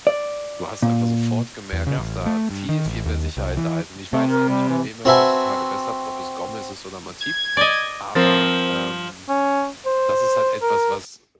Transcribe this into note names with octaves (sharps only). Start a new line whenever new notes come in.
D5
A#2
E2
C#3
A1
A3
G2
D#3
A1
D#2
C2
E3
C3 A3
A#4
G3
E3
C4 F#4 B4 E5 G#5 A5
G#6
D5 D#5
F3 C4 A#4 A6
C#4
C5
A#4